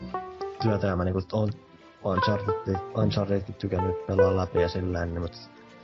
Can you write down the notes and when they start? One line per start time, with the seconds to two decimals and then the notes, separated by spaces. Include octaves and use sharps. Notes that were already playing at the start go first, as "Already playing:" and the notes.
Already playing: C2 B2 F#3 E4
0.14 F#4
0.41 G4
0.60 G4
0.67 A4
2.17 C5
2.23 B4
2.48 A4
2.75 G4
3.01 D#2 D#3 F#3
3.79 A4
4.19 B4
4.57 A4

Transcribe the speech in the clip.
työtä ja mä niinku on Uncharted, Unchartedkin tykännyt pelaa läpi ja silleen, niin mutta